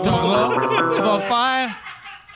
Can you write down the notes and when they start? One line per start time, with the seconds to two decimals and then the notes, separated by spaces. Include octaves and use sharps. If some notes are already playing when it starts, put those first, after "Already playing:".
Already playing: F#3
0.13 A#3
0.34 B2
0.57 C3
0.78 E3
1.00 G3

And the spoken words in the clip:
doctorat, tu vas faire.